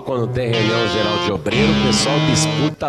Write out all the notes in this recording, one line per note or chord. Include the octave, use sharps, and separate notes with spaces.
B2
F3
C#2 A2
D#3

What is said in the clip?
quando tem reunião geral de obreiro, o pessoal disputa